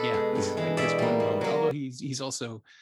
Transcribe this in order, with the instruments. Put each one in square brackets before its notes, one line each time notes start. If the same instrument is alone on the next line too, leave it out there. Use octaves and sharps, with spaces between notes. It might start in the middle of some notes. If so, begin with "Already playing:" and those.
Already playing: [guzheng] B2 A4 B4
G#3
G2
E3 G#3
B2 D5 E5
G3 A#3
B2
F#3 A#3